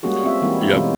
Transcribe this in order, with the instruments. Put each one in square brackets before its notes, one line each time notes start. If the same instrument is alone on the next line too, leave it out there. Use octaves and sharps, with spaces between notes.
[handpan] G3 G#3 A#3 C#4 F#4 G#4
C4 C#4 F4 E5
E3 G3 G#3 A#3 C4 E4
G#3 E4 F4 G4
B2 E3 G#3 C#4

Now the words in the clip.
Ja,